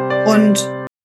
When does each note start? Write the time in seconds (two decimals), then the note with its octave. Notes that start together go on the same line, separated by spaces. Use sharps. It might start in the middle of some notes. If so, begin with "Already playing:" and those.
Already playing: C3 G3 C5
0.10 D5
0.33 D5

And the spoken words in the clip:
Und